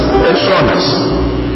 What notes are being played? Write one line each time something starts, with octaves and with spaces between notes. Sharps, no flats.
G4
B4
F4
D5